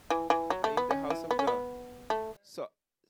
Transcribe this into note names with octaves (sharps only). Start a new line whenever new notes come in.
E3
E3
F#3
A3
B3
C#4
E3
B3
C#4
B3
A3